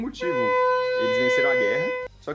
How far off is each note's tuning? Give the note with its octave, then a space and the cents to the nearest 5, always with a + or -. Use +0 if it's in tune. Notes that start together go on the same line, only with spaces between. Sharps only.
B4 +35